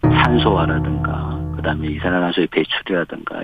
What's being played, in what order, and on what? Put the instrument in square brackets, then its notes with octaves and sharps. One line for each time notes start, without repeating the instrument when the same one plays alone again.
[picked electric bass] E1 D#3 [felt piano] B1